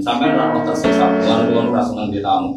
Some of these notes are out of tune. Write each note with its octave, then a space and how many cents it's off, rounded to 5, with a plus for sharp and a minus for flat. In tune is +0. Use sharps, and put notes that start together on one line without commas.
D#3 -10 D#4 +40
F#3 +0 A3 +0 C#4 +30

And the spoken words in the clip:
Sampai rano tersiksa. Mulai pulau nurah seneng di tamu.